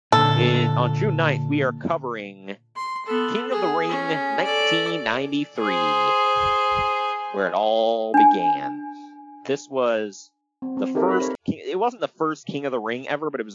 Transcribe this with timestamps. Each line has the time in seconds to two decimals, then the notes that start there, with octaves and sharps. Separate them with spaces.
0.12 A#2 D3 A4
2.76 C6
3.06 B3 A4
3.51 G#4
3.89 C#4
4.44 A4 D5
5.58 G#4 C5
8.14 D4 G#5
10.62 C4
10.77 C4
10.95 D#4 G4 A4 A#4 E5
11.08 A#5 B5
11.20 C5 C#5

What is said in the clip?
is on June 9th. We are covering King of the Ring 1993, where it all began. This was the first King, it wasn't the first King of the Ring ever, but it was